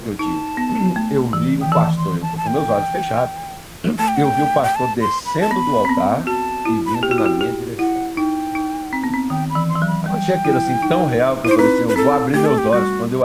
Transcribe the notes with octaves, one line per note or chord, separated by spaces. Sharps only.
D#4 A5
B3
A3
E3
D#3 G5
E3 A5
C6
A5
A5
G5
A3 A5
G5
F#5
G5
G5
A5
C6
B5
A5
B3 B5
C4
B3
F#4 A5
E4
B5
A5
G4 G5
F#4
E4
F#4
G4
E4 F#5
D#4 G5
D#4
C4
B3
C4
D#3 G5
B5
E3
C6
E3
F#3
B5
G3 G5
E4
D#4
E4
D#4 C5
C4 B4
B4
C4 A4
A3 G4
A4
G4
G3 F#4